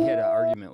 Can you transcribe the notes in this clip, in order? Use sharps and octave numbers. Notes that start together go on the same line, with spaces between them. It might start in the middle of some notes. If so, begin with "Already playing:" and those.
Already playing: E4